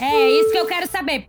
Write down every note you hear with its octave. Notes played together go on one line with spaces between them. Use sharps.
A4